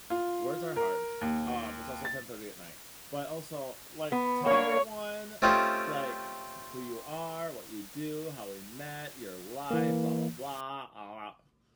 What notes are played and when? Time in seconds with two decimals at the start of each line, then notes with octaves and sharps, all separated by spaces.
0.10 F4
0.76 A#4
1.21 D#2
2.05 A6
4.12 B3
4.46 A#3 D4 C#5
5.42 A3 C4 C#4 F4 G4 D#5
9.71 E3 A#3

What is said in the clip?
words are hard. Um, it's also 10:30 at night, but also like tell everyone like who you are, what you do, how we met, your life, blah blah blah.